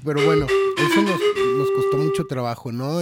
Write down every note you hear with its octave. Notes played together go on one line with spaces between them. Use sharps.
G#4
G4
F4
E4
F4
G#4
G4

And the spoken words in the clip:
Pero bueno, eso nos, nos costó mucho trabajo, ¿no?